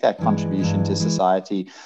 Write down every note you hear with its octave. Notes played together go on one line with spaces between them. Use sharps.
G2 E3 G#3
G2 E3 G#3
E3 G#3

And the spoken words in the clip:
that contribution to society